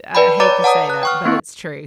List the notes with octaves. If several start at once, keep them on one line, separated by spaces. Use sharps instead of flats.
B4 D5 G5 A5 B5
B4 C#5 D5 A#5 D6 A6
F#5 A5 A#5 D#6
F#6
G5 C#6 F6
A#3 C4 E4